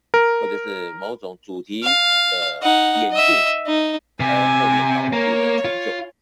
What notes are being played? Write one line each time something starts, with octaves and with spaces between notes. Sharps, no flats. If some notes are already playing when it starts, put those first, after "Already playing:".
A#4
F5
D#4 F#5
D#5 E5
D#4
C3 G#5
A#3 C#5
F4